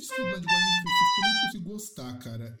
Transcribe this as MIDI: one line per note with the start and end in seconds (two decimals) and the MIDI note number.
0.11 0.34 72
0.48 0.78 81
0.87 1.20 83
1.22 1.47 79